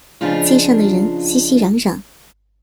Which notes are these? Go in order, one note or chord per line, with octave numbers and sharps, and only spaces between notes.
C#3 F3 D4 D#4 F4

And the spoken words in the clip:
街上的人熙熙攘攘。